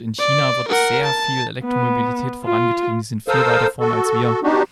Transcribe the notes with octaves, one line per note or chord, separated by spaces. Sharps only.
D5
A#4 F#5
A5
B3
F4
A4 A#4 C5 F5 D#6 E6
F#4 A4
B3 D4 D#4 F#4 G4